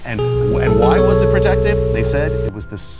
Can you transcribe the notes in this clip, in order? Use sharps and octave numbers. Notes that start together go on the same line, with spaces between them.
B2 G#4
B1
B1
B1 A4
F#3 A4
B2 C#5